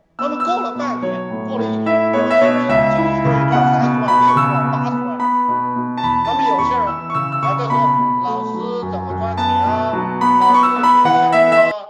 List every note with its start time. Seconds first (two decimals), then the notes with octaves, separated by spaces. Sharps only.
0.19 B3 E6
0.40 E6
0.47 B3
0.75 B2
0.81 C#6
1.02 F#3 C#5
1.30 A2
1.58 A2
1.86 E4 E5
2.13 B3 C#5
2.30 E5
2.41 B2 C#5
2.69 C#2 E5
2.98 E4
3.25 C#3
3.52 B2 F#5
3.81 B2
4.08 B2 B5
4.27 C#6
4.36 C#3 E6
4.64 B3
4.92 B3
5.19 B3 B5
5.48 B2
5.76 B2
5.97 A5
6.03 E2 B5
6.25 A5
6.31 C#4
6.39 A5
6.45 B5
6.59 E2 C#6
6.66 B5
6.86 E3 E6
7.10 C#6
7.14 C#3 E6
7.32 E6
7.42 C#3 C#6
7.64 C#6
7.70 B2 B5
7.98 B2
8.26 A3
8.54 F#3
8.82 F#2
9.10 F#2
9.37 B3 A5
9.65 B2
9.93 F#3
10.21 B3 B5
10.41 B5
10.49 B3
10.54 C#6
10.63 E6
10.76 B3
10.83 B5
11.05 E3 F#5
11.32 B3 E5
11.52 E5